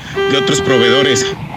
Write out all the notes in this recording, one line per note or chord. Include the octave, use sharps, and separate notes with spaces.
G4
G4